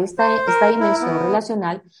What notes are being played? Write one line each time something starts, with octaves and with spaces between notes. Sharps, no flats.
C5
A#4
E4
B3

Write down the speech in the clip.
esta, esta dimensión relacional,